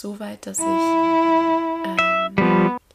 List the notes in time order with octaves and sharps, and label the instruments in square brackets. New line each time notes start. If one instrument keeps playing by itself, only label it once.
[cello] E4
[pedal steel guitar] E5
[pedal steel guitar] F3 G3 [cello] B3